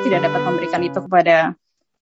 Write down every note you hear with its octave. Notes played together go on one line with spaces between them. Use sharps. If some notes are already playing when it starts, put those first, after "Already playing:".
Already playing: G3 B4
D3
B3
E4
C#3